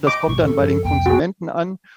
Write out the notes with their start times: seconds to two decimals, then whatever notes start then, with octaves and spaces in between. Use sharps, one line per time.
0.07 D#5 D6
0.28 A1 G2 B2 C#6
0.43 A2 D#3 C#4 A4
0.59 G2 F3
0.84 C2 F2 B3 G5
1.06 F#4 G#4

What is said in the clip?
Das kommt dann bei den Konsumenten an.